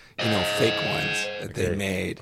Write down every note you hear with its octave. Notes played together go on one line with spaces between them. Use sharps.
C5 D#5